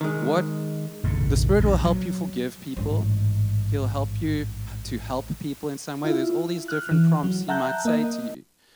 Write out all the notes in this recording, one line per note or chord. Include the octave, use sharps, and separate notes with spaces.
D#3 G#3
F1 A#1 G#2 D3
A#1 D#2
F#3
A1 G#2
E4 F4
F6 F#6
E3
F#3
E5 F#5 A5 A#5 F#6 G6
A#3 D#5